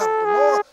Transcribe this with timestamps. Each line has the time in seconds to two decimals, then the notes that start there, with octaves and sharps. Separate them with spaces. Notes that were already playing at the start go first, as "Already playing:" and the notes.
Already playing: A4
0.25 G#4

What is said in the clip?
happen tomorrow,